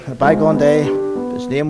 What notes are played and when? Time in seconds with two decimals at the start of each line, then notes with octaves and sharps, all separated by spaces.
0.21 F3 G#3 C4 F4
0.53 B3
0.83 D4 G4
1.15 B3